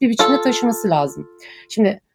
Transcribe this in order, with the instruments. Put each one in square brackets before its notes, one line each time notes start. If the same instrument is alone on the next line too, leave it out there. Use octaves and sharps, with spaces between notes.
[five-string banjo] F4 A4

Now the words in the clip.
bir biçimde taşıması lazım. Şimdi